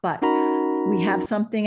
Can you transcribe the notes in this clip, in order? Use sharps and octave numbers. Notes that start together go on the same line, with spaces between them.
C#4 D#4 F#4 A#4 A#5 B5